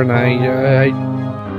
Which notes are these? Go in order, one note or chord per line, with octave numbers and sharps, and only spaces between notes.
C3